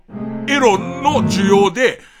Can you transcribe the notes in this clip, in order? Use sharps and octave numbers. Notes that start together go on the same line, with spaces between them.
C3 G#3 A3
F2 C3 F3
G1 F#2 A2 D#3 F#3 A3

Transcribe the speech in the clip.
エロの需要で、